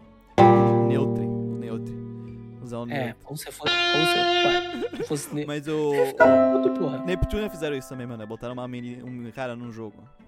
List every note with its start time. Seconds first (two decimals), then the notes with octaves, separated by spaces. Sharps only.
0.38 A#2 G3
3.67 F4
6.20 C4 E5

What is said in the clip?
Neutre. O Neutre. Usar o É, Neutre. ou se fosse. Ou se. Ué, se fosse. Mas Eu ia ficar o, o puto, porra. Neptune fizeram isso também, mano. Botaram uma menina, um cara num jogo.